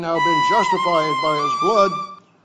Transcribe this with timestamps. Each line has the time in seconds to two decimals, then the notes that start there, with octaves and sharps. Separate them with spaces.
0.16 B5
0.77 C6
1.38 D6